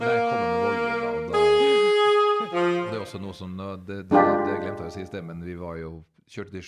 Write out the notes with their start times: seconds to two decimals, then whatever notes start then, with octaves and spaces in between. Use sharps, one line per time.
0.01 A#3
1.34 G#4
2.53 F3
4.11 G#3 D4 F4 G4